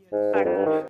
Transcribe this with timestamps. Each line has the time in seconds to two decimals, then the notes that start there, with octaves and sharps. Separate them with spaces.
0.12 G#2
0.34 G2
0.45 F2
0.56 G2
0.66 D#3